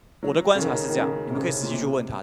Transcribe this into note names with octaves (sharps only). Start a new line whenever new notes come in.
F#3
C#3
D#3
D#3
C#3
C3
C#3
A#2
C3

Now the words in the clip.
我的观察是这样，你们可以实际去问他。